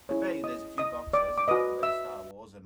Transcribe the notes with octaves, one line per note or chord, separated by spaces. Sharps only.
C#4 E4 G#4 C#5
D#5 D#6
D#5 D#6
D5 D6
D6
F#4 B4 D#5 D#6
E5 E6